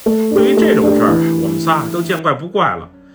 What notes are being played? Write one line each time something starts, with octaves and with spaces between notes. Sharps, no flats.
A3
D4 G4
A3
D4 G4
E3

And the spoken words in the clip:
对于这种事儿，我们仨都见怪不怪了。